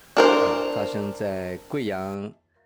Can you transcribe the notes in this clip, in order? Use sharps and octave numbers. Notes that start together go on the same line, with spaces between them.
D4 A#4 C5